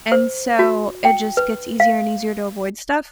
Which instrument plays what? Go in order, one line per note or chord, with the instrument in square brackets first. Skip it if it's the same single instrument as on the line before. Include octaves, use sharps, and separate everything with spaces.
[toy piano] C5
F#4
G5
B4
F5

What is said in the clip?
And so it just gets easier and easier to avoid stuff.